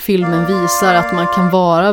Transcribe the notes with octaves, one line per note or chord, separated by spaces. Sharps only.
A#3 D5 F5
F4
A#3
F4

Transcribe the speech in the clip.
filmen visar att man kan vara